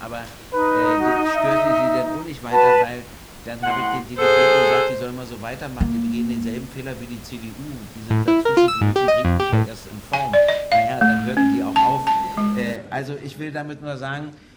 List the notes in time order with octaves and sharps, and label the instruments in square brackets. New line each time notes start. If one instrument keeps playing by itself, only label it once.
[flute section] D#4 [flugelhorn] B4
[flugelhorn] F#4
E5
[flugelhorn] F#4 [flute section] B4 A5
[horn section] A2 F#5 C6
[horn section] G#4 A4 F#5 [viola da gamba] C5
[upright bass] A#3
[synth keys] A2
E4
A#4
F4
E6
G#2
G4
D#5
F2
G4
A2
[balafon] G#5
D5
D#5
F5
A3
C#4
A5
A5
G#3